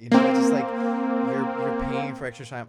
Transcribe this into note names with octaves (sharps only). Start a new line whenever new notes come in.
A#3 C4